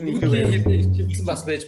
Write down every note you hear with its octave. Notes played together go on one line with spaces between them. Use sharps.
B2
A2
A2
G#2
F#2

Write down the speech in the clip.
нь илүү эрчимсэн бас байж